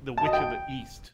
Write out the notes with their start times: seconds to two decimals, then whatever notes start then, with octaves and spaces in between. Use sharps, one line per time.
0.18 A5
0.25 D#5
0.33 G5